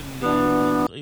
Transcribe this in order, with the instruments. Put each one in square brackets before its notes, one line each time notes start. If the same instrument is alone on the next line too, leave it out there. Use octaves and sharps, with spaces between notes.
[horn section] E3 B3 D4 F#4